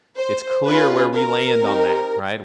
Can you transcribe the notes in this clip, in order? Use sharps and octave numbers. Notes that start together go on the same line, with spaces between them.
C5
C#4 F4 G#4 B4
A#4
C4 D#4 G4